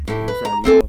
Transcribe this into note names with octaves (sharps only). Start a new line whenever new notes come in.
A2 E4 G4
B4
A#5
E2 C4 A4 G#5